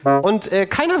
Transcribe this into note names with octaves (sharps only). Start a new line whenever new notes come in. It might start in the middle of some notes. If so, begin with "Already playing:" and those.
C#3